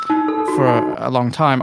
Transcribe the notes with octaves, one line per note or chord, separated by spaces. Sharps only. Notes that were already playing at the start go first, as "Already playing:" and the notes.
Already playing: E6
D#4
A4
F#4
D#4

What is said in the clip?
for a, a long time.